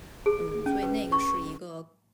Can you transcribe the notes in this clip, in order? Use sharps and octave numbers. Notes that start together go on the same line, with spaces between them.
G#4
C#4
B4
C#6